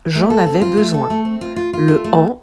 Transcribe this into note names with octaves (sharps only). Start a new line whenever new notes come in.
A3
A4
C4
F4
A3
A4
A3
C4
F4
F4
F4
A3
A3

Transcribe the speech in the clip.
j'en avais besoin. Le en